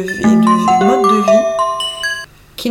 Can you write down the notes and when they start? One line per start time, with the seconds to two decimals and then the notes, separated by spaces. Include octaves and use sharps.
0.08 A6
0.24 A3
0.47 C6
0.68 F#5
0.81 G4
1.04 D6
1.28 E5
1.59 C6
1.80 F#7
2.03 G#6